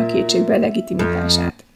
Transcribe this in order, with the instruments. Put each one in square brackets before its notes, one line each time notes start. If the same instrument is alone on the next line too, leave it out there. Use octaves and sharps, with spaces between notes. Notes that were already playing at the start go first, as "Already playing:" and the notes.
Already playing: [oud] A#2 [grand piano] E5
[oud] F2